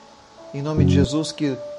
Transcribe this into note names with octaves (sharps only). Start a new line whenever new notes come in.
F#2 C#3 F#3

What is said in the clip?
Em nome de Jesus, que o